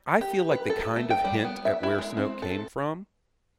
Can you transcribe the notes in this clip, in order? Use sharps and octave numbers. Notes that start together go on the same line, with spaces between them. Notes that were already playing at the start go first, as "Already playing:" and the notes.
G4
B4
A4
A3
G5
G3
B3
E5
E4
G#3
C4
A4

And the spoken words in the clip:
I feel like they kind of hint at where Snoke came from